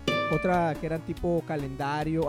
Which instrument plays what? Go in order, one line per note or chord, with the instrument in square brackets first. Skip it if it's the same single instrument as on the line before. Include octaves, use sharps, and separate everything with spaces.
[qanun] D5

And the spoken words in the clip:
Otra que eran tipo calendario.